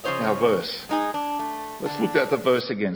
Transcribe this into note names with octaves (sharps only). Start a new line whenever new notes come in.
C#3 F3 C4 C5 C#5 D#5
G#3 D#4 G#4
D4
A3
D3 D4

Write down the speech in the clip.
our verse. Let's look at the verse again.